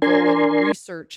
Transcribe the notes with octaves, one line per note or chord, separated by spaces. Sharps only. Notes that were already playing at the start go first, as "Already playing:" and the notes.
D4 A#4 G#5 C6